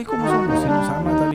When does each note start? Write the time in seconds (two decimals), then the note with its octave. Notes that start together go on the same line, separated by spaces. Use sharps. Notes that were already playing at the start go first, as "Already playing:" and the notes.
0.09 A4
0.16 D#3
0.24 D#4
0.28 F#4
0.42 D#2
0.48 D#4
0.62 D#4
0.66 G3 D4
0.93 D#2
1.06 D#4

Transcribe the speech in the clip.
y como somos, y nos ama tal